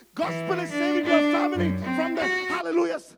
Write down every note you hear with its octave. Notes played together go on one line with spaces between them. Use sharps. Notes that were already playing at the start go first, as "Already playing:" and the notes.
E3
D4
D4
F#2
C4
F#4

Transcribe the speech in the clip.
Gospel is saving your family from the hallelujah,